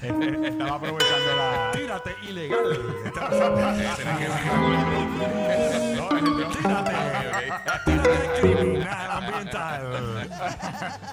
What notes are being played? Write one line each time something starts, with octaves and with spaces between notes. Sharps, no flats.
D#4
B4
F#4 A#4
G#3 F4 C5 C#5
D3 D#3
E2 A3 C4 G4 G#4 B4
B3 G4 D#5
C#3 A#3
D4
C#6
G3
E5
A#6
F6
D#2
B4
F#2